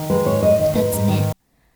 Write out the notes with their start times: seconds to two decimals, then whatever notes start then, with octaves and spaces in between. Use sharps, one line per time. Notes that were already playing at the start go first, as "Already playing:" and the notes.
Already playing: D#3
0.10 G#3 B4
0.26 G#2 C#5
0.42 G#2 D#5
0.59 D#3 D#5
0.75 G#2 B4
0.93 G#2
1.09 D#3